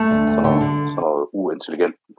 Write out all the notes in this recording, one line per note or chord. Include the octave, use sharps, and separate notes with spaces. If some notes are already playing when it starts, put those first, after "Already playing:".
Already playing: A3
D2
D2
D3
D3